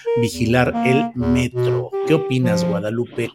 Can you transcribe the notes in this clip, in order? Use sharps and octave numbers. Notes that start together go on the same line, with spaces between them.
A#4
E2
A#3
E2
B2
G4
F3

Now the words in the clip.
vigilar el metro? ¿Qué opinas, Guadalupe